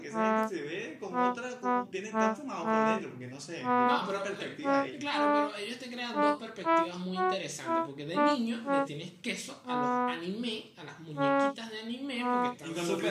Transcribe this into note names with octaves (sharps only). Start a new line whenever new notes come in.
A3
B3
B3
A3
A3
B3
C#4
D4
D4
E4
F#4
E4
D4
C#4
B3
C#4
B3